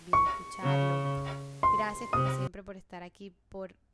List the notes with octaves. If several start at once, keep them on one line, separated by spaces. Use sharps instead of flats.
C#6
C#3
C6
C3 D#6